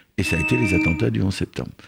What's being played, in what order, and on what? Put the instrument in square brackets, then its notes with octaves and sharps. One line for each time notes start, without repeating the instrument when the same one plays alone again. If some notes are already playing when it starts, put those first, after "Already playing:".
[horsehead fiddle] D#4 [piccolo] E7
[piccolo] D7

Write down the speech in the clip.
et ça a été les attentats du 11 septembre.